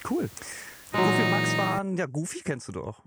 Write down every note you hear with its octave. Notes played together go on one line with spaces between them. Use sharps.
A#2 E3 F#3 G#3 D#4